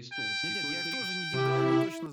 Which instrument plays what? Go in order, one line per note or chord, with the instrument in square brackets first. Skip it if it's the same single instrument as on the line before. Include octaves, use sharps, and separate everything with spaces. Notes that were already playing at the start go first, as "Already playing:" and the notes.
[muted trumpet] G5
[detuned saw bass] C3 [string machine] E4 [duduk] G4